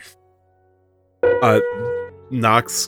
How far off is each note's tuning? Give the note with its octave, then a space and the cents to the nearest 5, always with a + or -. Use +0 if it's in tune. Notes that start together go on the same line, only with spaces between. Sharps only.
B4 -40